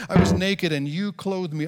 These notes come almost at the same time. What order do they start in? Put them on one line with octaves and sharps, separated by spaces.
F3 E2 G2 F#3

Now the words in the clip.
I was naked, and you clothed me.